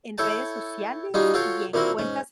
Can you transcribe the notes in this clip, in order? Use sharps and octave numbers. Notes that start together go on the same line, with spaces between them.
E4 A4 C#5 G5 A5
G3 D#4 F4 F#4 G#4
F4 F#4 A4 C#5 F5 G5
A#2 A#3 C4 E4 F#4 A#4
G#2 C#4